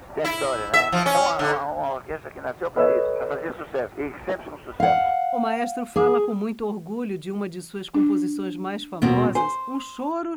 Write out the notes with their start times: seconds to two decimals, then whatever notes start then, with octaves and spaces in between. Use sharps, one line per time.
0.24 E4
0.74 E5
0.92 F3
1.06 C#4
1.39 D3
2.75 A4 B4 C#5 D#5 E6
4.80 F5 F#5
5.96 G#4
7.95 D4
9.02 D#2 B2 C4
9.35 C5 G#5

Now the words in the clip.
tem história, né? É uma, uma, uma orquestra que nasceu para isso, para fazer sucesso, e sempre com sucesso. O maestro fala com muito orgulho de uma de suas composições mais famosas, um choro